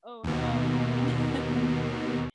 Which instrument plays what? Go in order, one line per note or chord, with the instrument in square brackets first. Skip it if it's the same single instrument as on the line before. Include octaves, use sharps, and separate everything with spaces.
[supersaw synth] D#2 B2